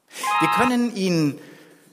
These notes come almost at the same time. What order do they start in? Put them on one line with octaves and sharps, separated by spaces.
C6 G#5 D#6 A#5 E6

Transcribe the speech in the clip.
Wir können ihn